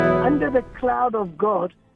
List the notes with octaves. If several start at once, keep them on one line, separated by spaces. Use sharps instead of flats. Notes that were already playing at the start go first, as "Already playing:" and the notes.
Already playing: E2 B2 F#3 B3 E4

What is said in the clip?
under the cloud of God